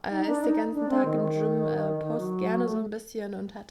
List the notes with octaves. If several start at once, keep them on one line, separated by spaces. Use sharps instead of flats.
D#4
D4
D#4
D4
C4
D#3
D#3
D#3
F#3
A3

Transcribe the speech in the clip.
Äh, ist den ganzen Tag im Gym, äh, post gerne so ein bisschen und hat